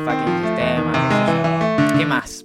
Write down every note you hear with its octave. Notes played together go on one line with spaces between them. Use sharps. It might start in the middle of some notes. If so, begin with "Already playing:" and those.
Already playing: D#3
C4
F3
A3
E2
D#3
C3
G#3
E3
E3
A3
D3
D3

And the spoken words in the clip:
fucking sistema, qué sé yo. ¿Qué más